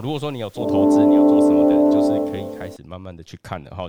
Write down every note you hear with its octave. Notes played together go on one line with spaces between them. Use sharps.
G2 A3 C4 D4